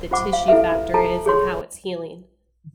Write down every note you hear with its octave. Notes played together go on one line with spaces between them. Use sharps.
F4 C5 F#5 D6
F5
E4 A4 B4 E5
E4 B4
A4 A5 A#5
G#4 C#5 C6